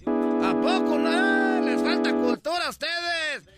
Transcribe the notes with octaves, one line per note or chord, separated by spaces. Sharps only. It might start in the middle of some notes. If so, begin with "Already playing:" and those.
B3 D4 E4 G#4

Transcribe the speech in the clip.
¿A poco no? Ah, Les falta cultura a ustedes.